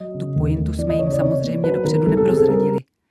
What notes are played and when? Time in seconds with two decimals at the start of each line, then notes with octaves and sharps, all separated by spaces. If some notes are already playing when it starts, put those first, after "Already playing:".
Already playing: F#3 D#5
0.14 C#3
0.36 D#2
0.57 A3
0.78 E3 D5
0.89 D#5
0.99 C#3 C#5
1.12 D5
1.21 C3 C#5
1.43 A#3
1.64 F#3 B4
1.84 D#3 A#4
2.06 C2 A4
2.17 A4
2.27 C4 G#4
2.38 A4
2.49 G3 A#4